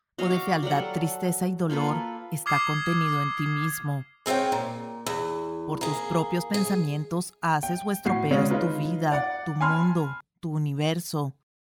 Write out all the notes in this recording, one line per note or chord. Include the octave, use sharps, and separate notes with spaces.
F#4 C#5 D#5 F5
D6
F#3 G3 A#4 F#5
A4
A#3 F4 A4 B4
D6 D#6 F6 G#6 C7
G#3 C4 F4 C#5 G5
A#2
E2
A#3 G#4
G#4
G5
A2 F#4 C7
C#3 G#3 C#4
D#4 F4 B4
D5 F#5
G#5 A5 B5 C6 F6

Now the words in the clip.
o de fealdad, tristeza y dolor, está contenido en ti mismo. Por tus propios pensamientos haces o estropeas tu vida, tu mundo, tu universo.